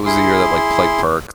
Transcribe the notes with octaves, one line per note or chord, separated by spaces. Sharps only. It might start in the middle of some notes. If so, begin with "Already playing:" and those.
E4 G#4 C6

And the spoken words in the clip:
was the year that like Plague Park,